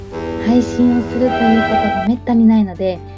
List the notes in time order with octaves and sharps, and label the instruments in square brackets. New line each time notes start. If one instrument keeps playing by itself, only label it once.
[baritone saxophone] E2
[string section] E5 G5